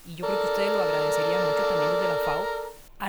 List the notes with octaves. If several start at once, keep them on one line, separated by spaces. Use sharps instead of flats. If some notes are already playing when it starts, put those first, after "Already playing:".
A4 A#4 D5